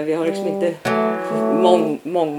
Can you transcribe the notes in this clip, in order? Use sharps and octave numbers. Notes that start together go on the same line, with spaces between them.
G3
E3 F#3 A3
A3